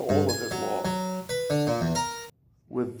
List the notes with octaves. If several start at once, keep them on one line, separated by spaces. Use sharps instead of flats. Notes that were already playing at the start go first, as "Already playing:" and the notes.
G2
G#5
F#3
F#3
B4
D3
A#2
E2
A#4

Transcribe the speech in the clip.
all of His law. With